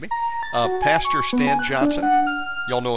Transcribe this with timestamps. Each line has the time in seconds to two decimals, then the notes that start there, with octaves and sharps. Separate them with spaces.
0.11 A#5
0.43 A6
0.65 F#4
0.82 G#5
1.05 C#6
1.33 B3
1.47 G#5
1.59 F#6
1.81 D4
2.02 F#5
2.27 F6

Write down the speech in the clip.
me, uh, Pastor Stan Johnson. Y'all know